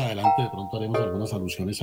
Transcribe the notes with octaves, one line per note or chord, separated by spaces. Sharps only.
A#4 F5 G5 A#5
G4 A4 B4 C#5 D#5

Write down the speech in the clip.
adelante, de pronto, haremos algunas alusiones